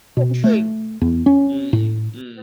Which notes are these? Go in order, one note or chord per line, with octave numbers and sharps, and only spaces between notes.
B2
A3
E2
C#4
A2